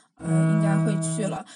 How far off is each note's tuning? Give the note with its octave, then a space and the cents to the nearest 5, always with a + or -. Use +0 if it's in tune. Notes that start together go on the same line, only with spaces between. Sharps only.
E3 -40